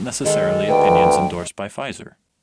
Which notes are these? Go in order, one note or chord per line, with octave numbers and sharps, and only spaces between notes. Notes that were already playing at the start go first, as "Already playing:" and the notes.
D#3 G#3 A4
D2 B4 G5